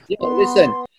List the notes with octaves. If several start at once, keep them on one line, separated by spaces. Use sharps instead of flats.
B3 C6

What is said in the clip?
Yeah, listen.